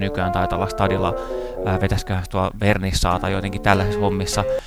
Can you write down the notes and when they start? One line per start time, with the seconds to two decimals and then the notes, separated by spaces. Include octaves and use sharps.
0.01 D3
0.22 F4
0.59 A3
0.86 A#2
1.11 C4
1.29 B2
1.56 F#2
1.70 F#4
3.11 D2
3.74 G#3
4.32 C3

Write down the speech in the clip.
nykyään taitaa olla stadilla vetäisiköhän tuo Vernissaa tai jotenkin tällaisissa hommissa.